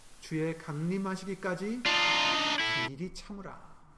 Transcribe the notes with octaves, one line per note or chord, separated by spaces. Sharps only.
D4 D#4 F4
E4 A4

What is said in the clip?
주의 강림하시기까지 길이 참으라